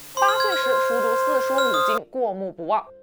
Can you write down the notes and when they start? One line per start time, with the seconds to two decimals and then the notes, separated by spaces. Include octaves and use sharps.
0.17 C5 C6
0.29 F6
0.40 G#6
0.52 F6
0.64 C5
1.58 F6
1.74 D#6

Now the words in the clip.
八岁时熟读四书五经，过目不忘；